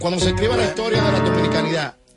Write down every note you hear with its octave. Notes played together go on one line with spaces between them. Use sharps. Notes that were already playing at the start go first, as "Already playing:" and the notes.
G#1 F#2 F#3
F2 B2 D3 G3 A3 D4 D#4 A4